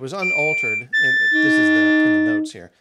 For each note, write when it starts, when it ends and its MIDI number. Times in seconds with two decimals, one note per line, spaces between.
0.22 0.78 98
0.93 2.36 93
1.35 2.43 63